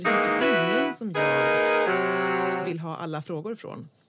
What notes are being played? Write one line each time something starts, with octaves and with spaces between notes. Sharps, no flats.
D#3 E3 G#3 A#3 D#4
E3 B3 E4 F#4 B4
A#3 D#4 G#4 A#4 B4
C3 F#3